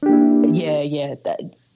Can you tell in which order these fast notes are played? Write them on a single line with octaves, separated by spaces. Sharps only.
D4 G4 A#3 E4